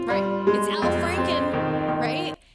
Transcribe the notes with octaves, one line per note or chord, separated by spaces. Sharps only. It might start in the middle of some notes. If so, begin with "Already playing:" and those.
Already playing: C4 F4
G3
G#3
F2
C4
D#3
D#3